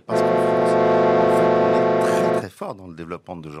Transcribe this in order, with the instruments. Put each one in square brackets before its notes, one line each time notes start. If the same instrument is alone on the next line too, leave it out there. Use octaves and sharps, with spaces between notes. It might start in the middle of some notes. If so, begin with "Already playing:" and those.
[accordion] B2 F3 A3